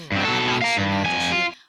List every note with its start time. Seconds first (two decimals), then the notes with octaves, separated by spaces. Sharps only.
0.12 G2 C4
0.25 B2 A4
0.62 F5 A#5
0.77 G2
1.04 F2 G#5
1.32 F4